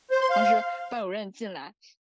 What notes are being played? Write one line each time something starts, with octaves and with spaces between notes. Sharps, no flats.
C5
C6
F5